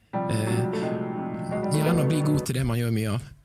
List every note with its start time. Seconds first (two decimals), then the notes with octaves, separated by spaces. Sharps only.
0.13 C3 F3 G3
0.47 C3 F#3
0.51 F3 G3
0.64 G3
0.73 A3
0.81 C3 F3 G#3
1.17 C3 F3
1.51 B2 G#3
1.54 F#3
1.63 G3
1.74 A3
1.86 B2 F#3 B3
2.04 A3
2.20 B2 F#3